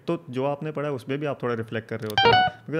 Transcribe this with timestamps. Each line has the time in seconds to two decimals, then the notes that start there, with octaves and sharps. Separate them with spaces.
2.18 G5
2.25 A#4
2.33 F#5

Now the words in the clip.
तो जो आपने पढ़ा है उसमें भी आप थोड़ा रिफ्लेक्ट कर रहे होते हो हाँ. Because